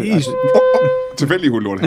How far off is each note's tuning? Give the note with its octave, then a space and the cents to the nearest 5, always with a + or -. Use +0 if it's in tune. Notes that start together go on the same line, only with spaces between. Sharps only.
C5 -35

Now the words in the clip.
Altså, Oh, oh, tilfældige hundlorte.